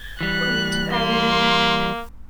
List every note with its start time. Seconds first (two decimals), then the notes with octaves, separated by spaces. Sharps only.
0.21 E3 G3 F#6
0.93 A#3 C6